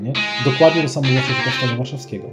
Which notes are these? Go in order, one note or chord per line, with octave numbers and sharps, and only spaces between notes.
G#3
C4
C#4
C4
A#3
C4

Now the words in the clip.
Nie? Dokładnie to samo było w czasie powstania warszawskiego.